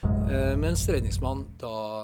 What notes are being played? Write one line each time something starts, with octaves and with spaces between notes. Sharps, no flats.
E1 A1 F#2 G#3